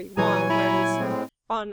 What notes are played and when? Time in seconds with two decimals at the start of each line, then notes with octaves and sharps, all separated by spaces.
0.17 A#2 E3 F#3 G3 C#5 G#5 A#5 D#6
0.50 E4 A#5 B5
0.98 A2 G#3 C4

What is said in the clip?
you want. Whereas on